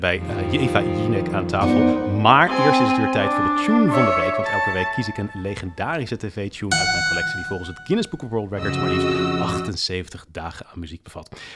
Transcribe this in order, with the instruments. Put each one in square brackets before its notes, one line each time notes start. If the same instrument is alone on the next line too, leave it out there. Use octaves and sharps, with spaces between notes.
[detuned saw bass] F2 [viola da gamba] D#3 F3 G3
[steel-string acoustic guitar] B3 D#4 A#4 [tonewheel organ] C5 D5 F#5
[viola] C4 G#5
D4
C#5 E5
A5
[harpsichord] F#5
[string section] F2 C#3 F#4 D#5 E6